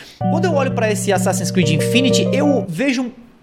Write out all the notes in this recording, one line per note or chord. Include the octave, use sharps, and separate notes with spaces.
A#2 F#3 D5 F#5
A#4 D5
A#2 F#3
A#2 F#3
A#2 F#3 A#4 D5
A#4 D5
A#4 D5
A#2 F#3 A#4 D5
C5 D#5
D5 F#5